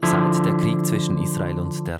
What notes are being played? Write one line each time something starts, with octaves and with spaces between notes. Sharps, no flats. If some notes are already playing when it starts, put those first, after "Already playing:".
D3 F3 E4